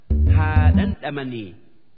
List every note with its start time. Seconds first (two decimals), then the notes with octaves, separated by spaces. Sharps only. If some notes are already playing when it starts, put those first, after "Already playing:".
0.10 D2
0.27 F#2
0.56 E2
0.74 G3